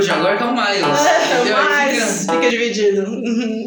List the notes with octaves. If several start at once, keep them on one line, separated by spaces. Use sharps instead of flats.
D3
D3
E3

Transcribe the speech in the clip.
de agora que é o Miles. entendeu? Aí fica- dividido.